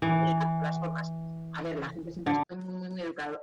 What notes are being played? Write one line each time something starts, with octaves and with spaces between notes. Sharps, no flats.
E3
D3